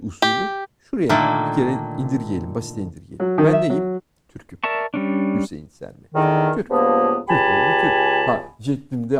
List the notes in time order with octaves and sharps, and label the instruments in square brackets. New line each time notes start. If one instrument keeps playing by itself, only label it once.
[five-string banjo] G4
[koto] A#2 D3 D#3 A3 A#3
[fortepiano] F#3
D#3
E5
F#3
[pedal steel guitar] A#4 D5 E5 A5 C#6
G3 C#4 D4
[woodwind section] E2 D3 D#3
C#2 G2 F3 A#3 B3
C#2 G4 G#5 A5 B5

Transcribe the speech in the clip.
usulü şuraya bir kere indirgeyelim, basite indirgeyelim. Ben neyim? Türk'üm. Hüseyin Sermet. Türk. Türk oldu Türk. Ha Ceddim'de